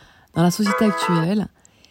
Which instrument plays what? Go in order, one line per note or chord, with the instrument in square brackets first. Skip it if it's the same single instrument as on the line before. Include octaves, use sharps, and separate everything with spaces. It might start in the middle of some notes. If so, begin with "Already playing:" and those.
[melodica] C6
[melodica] G#4 A#4 E5 [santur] B4 C#5
[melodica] E4 G#4 E5
[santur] A4 B5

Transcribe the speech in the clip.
dans la société actuelle,